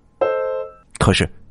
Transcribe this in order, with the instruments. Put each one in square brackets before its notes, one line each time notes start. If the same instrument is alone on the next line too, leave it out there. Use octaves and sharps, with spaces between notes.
[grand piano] A4 C5 D#5 E6